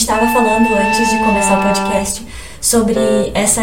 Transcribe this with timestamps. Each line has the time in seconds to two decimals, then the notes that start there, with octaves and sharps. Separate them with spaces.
0.13 A5
0.45 A3
1.34 G3
2.96 C3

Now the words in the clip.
estava falando antes de começar o podcast sobre essa